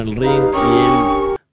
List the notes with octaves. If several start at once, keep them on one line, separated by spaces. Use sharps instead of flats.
D#4 G4 B4 F5
C#4 D4 G4 A#4 G5 C#6 D#6